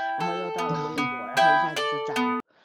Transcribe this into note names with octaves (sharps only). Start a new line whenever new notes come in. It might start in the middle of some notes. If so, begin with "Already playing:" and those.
Already playing: E4 G5
A4
B3
B3
E4 G5
A4 D5
B3